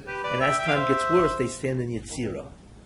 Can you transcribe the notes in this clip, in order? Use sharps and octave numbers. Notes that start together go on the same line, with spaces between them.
G4 B4
B4 D5
E5 G5
E5 G5
F5
C5 E5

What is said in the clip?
and as time gets worse, they stand in Yetzirah.